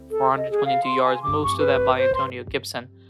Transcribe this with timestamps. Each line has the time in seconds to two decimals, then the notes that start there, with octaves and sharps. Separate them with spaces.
0.11 A4
0.37 D#5
0.51 G#4
0.66 F5
0.85 C6
1.04 G#5
1.23 D6
1.43 C#6
1.59 B4
1.98 C5
2.15 C6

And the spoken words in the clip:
422 yards, most of that by Antonio Gibson.